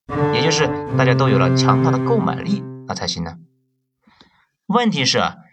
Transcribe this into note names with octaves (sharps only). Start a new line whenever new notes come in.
D3
C3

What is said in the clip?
也就是大家都有了强大的购买力，那才行呢。问题是啊。